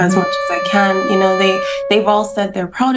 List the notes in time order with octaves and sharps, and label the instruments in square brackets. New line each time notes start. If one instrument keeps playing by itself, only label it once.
[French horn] C#5 [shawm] D5